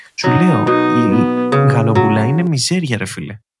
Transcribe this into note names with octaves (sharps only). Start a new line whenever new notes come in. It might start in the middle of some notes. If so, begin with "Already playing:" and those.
F#3 D#4
B2 D#4
B3
C#3
F#3